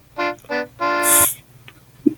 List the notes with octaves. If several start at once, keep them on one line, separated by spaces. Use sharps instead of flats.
D4 F4
B3 D4
D4 F4